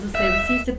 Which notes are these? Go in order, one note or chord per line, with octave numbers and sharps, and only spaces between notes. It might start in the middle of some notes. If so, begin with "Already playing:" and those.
E5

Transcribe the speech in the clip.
за себе си и се